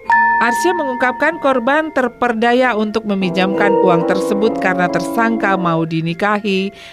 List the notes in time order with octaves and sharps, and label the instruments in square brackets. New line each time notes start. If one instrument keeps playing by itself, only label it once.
[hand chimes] A#5 A6
[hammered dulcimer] C3 E3
A#4 B4 D5
C4 C#4 B4 C#5
C#3 F3
E4
D5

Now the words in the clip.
Arsya mengungkapkan korban terperdaya untuk meminjamkan uang tersebut karena tersangka mau dinikahi